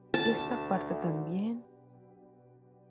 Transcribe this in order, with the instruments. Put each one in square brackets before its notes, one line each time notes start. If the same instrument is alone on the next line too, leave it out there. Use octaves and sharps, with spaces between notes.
[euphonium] D2 [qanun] A5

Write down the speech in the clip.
esta parte también